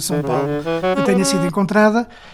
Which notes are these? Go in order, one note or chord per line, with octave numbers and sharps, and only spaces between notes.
D3
C#3
B2
C#3
D3
E3
F#3
C#4
B3
C#4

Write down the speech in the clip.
São Paulo tenha sido encontrada.